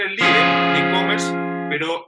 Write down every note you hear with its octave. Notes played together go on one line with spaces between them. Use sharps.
F3 C#4 F4 G#4